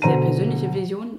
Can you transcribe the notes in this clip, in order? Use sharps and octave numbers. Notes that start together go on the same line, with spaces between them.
B2 D3 C5 A#5 D#7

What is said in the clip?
sehr persönliche Vision